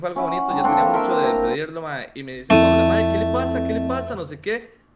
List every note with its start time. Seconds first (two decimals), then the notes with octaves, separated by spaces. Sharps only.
0.16 C#4 E4 F#5
0.49 G3 D4
0.64 C4 D4 A4 F5
0.81 A#3 E4
0.94 A#4 C5 E5 G5
1.23 E5 G5 A#5
2.50 F2 A3 E4 D#7